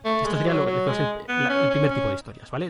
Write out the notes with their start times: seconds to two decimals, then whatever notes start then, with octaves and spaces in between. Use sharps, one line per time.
0.05 A3
0.26 G#3
0.46 F#3
0.67 F#3
0.88 G#3
1.29 B3
1.49 C#4
1.70 C#4
1.90 C#4